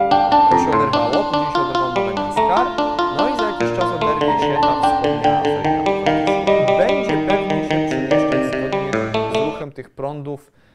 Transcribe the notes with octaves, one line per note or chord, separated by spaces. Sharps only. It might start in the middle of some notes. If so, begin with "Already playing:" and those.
Already playing: G3 F5
D4 G5
D4 A5
F2 A#5
A2 C6
D4
D4
D4
F4
F4
G3
D4
A3 A#5
F4
D4
F4
D4
F4
A#2
F4
A3 C6
D3
A#5
D3
A5
D4
D4 G5
D3
D3 G5
D3
D#3 G5
G3
D#3 F5
G3
G3 D#5
G3
G3
D#3
G3
D#3
D#3
C3
D#3 D5
C3
C3
G3
A2
A3
A3